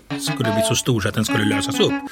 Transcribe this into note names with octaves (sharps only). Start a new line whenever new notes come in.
C#3
D3
A3
C#4
C#4
B3
C#4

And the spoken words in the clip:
skulle bli så stor så att den skulle lösas upp.